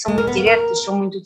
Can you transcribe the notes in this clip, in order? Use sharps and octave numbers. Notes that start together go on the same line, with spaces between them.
G#3
A#4
B3
A#3
A#4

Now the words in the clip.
são muito diretas, são muito